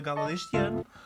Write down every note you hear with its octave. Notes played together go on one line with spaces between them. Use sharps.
D#5 A5 C#6
E6
C#2 G2 F4 A4 E5